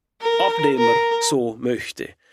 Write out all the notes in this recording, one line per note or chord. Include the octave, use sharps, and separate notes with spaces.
A#4
A#4